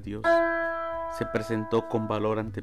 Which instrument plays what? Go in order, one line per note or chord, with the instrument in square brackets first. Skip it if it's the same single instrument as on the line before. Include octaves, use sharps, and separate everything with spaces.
[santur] E4 G5